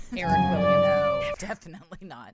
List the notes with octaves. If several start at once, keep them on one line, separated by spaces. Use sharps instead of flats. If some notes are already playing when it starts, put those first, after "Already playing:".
G1 F2 C#3 F#3 G#5
D5